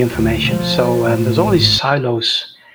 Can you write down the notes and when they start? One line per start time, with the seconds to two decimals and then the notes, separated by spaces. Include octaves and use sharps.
0.14 D2
0.43 F3
1.02 A2
1.42 G#1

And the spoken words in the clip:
information. So um, there's all these silos,